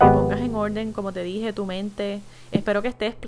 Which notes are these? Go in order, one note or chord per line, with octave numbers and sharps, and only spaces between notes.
G#1 B3 G4 B4 D#5 F#5